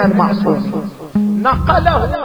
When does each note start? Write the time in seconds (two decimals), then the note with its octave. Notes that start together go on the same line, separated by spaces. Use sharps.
0.03 F3 G3 G#3
1.15 G#3
1.52 D1 C2 F2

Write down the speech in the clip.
المعصومين. نقله